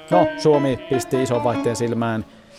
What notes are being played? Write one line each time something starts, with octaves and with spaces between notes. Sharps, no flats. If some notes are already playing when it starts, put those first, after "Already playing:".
D#4
E4
F4
E4
D4
C#4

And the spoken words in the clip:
No, Suomi pisti ison vaihteen silmään